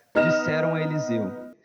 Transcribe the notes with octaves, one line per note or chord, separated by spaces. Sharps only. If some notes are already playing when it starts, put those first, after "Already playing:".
B3 D#4 D#5 F6 A#6 E7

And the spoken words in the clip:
disseram a Eliseu: